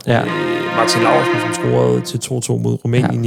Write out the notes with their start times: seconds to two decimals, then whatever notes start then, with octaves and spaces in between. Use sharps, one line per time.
0.25 F3 D#4 F4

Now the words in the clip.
Ja. Øh, Martin Laursen, som scorede til 2-2 mod Rumænien ja.